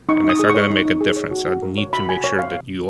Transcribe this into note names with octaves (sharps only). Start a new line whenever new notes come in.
D#4 C#6
D#4
D#6
G#4
C#5 C#6
D#4
D#4
G#4
C#5
F#4
F#4
A#4
C#5
F#4 B5
F#4 G#5
A#4 C#5
C#5 F5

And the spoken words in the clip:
And if I'm going to make a difference, I need to make sure that you